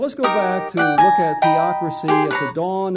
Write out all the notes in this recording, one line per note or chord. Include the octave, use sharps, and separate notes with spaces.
D#4 G4 A#4 D#6
D5 F#5 G5
G#5 A#5
D#5 G5 A#5 B5
G4 G#4 C6
B4 C#5 A#5